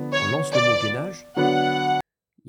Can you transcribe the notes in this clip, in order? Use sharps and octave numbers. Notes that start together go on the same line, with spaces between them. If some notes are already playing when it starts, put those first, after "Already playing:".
Already playing: D3 F3 B3
C#5
D5
D3 F#3 B3 D4 F#5